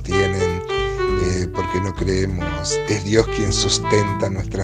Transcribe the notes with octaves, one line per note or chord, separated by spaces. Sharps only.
G4
A4
G4
F#4
E4
D4
A4
G4
G4
E4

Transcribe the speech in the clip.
tienen, eh, porque no creemos, es Dios quien sustenta nuestra